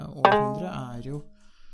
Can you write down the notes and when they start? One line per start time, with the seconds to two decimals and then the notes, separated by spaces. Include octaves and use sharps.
0.25 G3
0.32 G#3